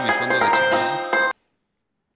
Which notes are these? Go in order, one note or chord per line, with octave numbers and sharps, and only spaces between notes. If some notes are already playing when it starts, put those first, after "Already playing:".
Already playing: G3 C4 D#4
G#4
C5
A#4
C5
F3 C4 D#4
C5